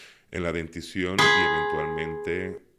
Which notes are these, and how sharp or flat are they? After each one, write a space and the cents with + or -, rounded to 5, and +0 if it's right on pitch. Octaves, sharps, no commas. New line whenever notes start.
G#4 +0 B4 +0 C6 +10